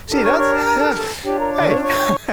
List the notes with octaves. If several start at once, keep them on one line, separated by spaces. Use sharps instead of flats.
D4 G4 A4 A#4 A5
C#5 C#6
C#5 C#6
A5
A#5
A4 A5
A4 A5
D4 F4 G4 C#5 G5
A#4 A#5
D5 D6
C#5 C#6
C#5 C#6